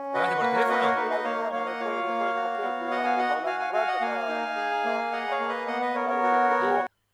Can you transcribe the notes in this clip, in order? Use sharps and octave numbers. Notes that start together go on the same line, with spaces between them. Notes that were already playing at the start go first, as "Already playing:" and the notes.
Already playing: C#4
F#4 B4 D#5
B4
A#3 B4
A#4 C#5
F#4 B4 D#5
A#4 C#5
D#4 B4
B4 D#5
A#3 C#5 F5
A#3 C#5 F5
D#5 F#5
F4 C#5 F5
A#3
F#4
B3
F#4 D#5 F#5
F5 G#5
F#4 D#5 F#5
F#4 F5 G#5
F5 G#5
F#4 F5 G#5
D#5 F#5
A#3 F5 G#5
D#4
G#4
A#3
G#4 D#5 F#5
C#5 F5
A#3
B4 D#5
B3 D#5 F#5
B4 D#5
B3 A#4 C#5
A#4 C#5
F#4
B3